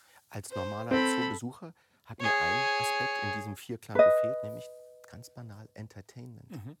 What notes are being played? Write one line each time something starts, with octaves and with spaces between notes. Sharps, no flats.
C5
C4 A4 B5
G#4 C#5
B4 D#5